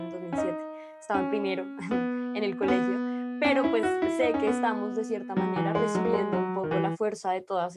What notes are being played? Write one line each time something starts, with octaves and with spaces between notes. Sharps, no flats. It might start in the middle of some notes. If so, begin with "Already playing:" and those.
Already playing: E4
C#4
D#4
C#4
B3
C#4
B3
C#4
E4
F#4
E4
D#4
C#4
B3
F#3
E3
G#3
F#3
A#3
G#3
F#3
D#3
E3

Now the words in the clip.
el 2007. Estaba en primero en el colegio, pero pues sé que estamos de cierta manera recibiendo un poco la fuerza de todas